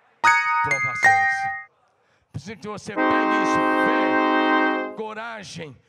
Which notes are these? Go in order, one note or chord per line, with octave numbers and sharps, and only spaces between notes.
A#5 D#6 F#6 G#6 C#7
C7
G5 A#6 C7
G#3 C4 D#4 F#4 C5